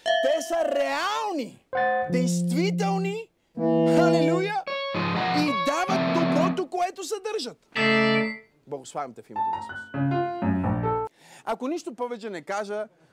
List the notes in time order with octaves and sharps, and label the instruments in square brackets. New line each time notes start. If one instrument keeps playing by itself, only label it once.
[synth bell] E5 F5
[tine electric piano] C5 F#5 A6
F3
[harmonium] E3 [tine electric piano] A#3
[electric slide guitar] C#5
G#2 F3 G#3 D#4
B2 F3 A#4 F#5 A#5
C#5
F3 B3 C4 A#4 E5
[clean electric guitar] C#3 D#4 E5 [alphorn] A3 [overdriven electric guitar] D5 [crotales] B6 C7
[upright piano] A5
A#5
F#6
C#3
F4
F#2
A#1
A4